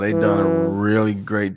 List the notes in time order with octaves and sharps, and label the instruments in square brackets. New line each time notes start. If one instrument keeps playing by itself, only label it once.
[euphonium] E3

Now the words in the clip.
they done a really great